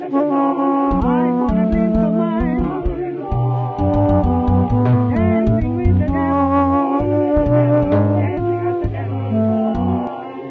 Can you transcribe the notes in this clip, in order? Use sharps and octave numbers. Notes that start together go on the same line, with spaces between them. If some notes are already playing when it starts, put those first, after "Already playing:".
Already playing: D3
C#4
D4
C#4
C#4
F#3
F3 B3
F#3 A3
F#3
F3
F3 B3
F3
D3
C#3
B2
F#2 D4
G#2
F#2
F2 B3
F#2
A2 B3
B2
A2
F#2 A3
A2
G#2 B3
F#2
F2 C#4
G#2 D4
C#3
B2
F#2
G#2
D4
A2 F4
G#2
A3
F#2 B3